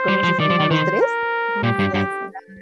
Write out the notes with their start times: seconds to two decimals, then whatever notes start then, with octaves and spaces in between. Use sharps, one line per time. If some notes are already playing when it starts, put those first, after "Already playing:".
Already playing: C5
0.08 G3
0.24 F3
0.40 D#3 D5
0.50 F3
0.60 D#3
0.71 D#3 C5
1.01 A#4
1.63 A#2 G4
1.79 G2
1.94 G2 G4